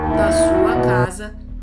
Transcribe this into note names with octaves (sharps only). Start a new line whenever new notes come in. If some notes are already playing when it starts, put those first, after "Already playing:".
Already playing: D#2
E4
E4
F#4
B2